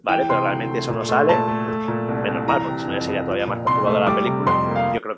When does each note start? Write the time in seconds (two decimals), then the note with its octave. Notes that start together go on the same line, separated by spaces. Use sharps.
0.09 E3 G5
0.29 C3 C6
0.49 D2
0.69 A3
0.89 A#2
1.09 A3
1.29 A#2 A5
1.48 A3
1.68 A3
1.88 A#2
2.08 C2
2.28 C2
2.48 E3 A#5
2.68 C3
2.88 F2
3.07 F2
3.27 F3
3.47 A#2
3.67 C2 C6
3.86 A3
4.06 G3 D6
4.27 C3
4.46 F2 C6
4.66 A#3
4.76 F5